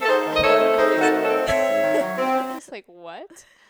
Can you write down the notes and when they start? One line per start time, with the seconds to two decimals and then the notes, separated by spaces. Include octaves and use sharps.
0.02 A4
0.07 D#4 G#4 C5
0.25 D#3
0.36 D#5
0.42 A3 A4 C#5
0.59 C4
0.77 D#4 G#4 C5
0.95 D#3
1.01 F#4 A4
1.12 A3
1.23 A4 C#5
1.29 C4
1.47 C4 C#5 E5
1.65 G#2
1.82 D#3
2.00 F#3
2.18 C4